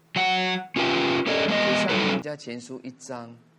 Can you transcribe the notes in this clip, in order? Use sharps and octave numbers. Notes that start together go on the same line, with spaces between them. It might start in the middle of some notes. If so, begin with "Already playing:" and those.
F#3 F#5
C#4 F4 G4 B4 G5
C#4 G4 A4 D5 D#5
G#3 B3 G4 D#5
F#3 G3 D#4 A4 B4